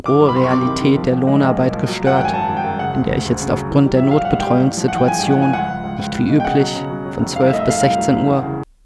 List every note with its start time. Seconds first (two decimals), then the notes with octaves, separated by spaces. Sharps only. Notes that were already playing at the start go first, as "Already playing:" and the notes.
0.05 F#1 D6
0.20 F#1
0.28 B5
0.36 C3 C6
0.44 C#6
0.51 C3 D6
0.66 D#3
0.81 D#3
0.97 F3
1.12 A#1
1.27 G#3
1.42 A#1
1.57 A#2
1.73 F3
1.88 F#3
2.04 F#2 F#5
2.16 G#1 G5
2.25 G#5
2.33 F#3 A5
2.49 G#1
2.57 G5
2.64 F#2
2.79 C#3 F#5
2.94 D2
3.10 D2
3.25 D2
3.40 C#3
3.56 F#3
3.71 E3
3.86 G3
3.97 A#1 E5
4.11 F5
4.16 G3
4.25 F#5
4.32 G#2
4.39 G5
4.47 G3
4.62 A1
4.77 F3
4.88 A1 F#5
4.98 G5
5.07 F3 G#5
5.19 G5
5.23 A1
5.31 F#5
5.38 F3 G#5
5.53 C#2 F#5
5.68 C#2
5.84 C#2
5.99 C#2
6.14 C#2
6.30 B2
6.40 G5
6.45 C#3 F#5
6.60 F#3
6.75 C#3
6.90 F#3
7.06 F#3
7.21 F1
7.36 C2 F5
7.47 E5
7.51 A3 D#5
7.59 E5
7.67 A3 F5
7.82 C2 F5
7.97 F#3
8.12 C2
8.27 E2
8.42 C#3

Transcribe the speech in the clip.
rohe Realität der Lohnarbeit gestört, in der ich jetzt aufgrund der Notbetreuungssituation nicht wie üblich von 12 bis 16 Uhr,